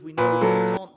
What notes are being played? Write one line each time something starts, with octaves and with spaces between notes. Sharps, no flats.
A#2 B4
F#3 A4